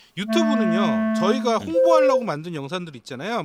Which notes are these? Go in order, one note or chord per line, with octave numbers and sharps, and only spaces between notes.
A3
C5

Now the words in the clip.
유튜브는요, 저희가 홍보하려고 만든 영상들 있잖아요.